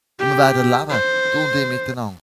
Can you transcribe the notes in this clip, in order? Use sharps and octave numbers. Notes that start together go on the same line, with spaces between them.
G4
C5